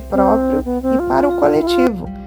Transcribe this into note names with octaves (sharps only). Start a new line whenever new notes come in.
C4
B3
C4
F4
E4
F4